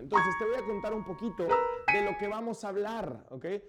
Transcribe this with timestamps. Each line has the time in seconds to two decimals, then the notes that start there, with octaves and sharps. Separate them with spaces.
0.13 A#5 C#6 G#6
1.48 A#4 B4 A#5 E6
1.88 G#5 B6 C#7 D#7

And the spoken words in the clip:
Entonces te voy a contar un poquito de lo que vamos a hablar, ¿ok?